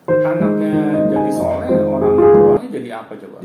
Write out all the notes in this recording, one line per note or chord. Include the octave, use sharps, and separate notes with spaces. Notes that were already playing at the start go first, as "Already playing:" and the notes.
D#3 C5
G#3 D#4
D#3
D#5
G#3 D#4
G#5
F2 D#5
D#3 G#3 F4 C5
F2 G#4
F4
G#4
D#3 G#3 F4